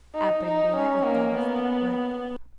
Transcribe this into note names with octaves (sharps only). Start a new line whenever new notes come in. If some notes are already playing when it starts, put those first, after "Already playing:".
D#4
D#4
C#4
A#3
B3
B3